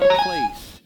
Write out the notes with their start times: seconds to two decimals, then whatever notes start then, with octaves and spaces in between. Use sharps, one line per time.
0.02 C#5
0.10 A#5
0.19 G#5